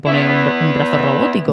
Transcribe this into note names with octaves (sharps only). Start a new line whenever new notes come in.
B3 E4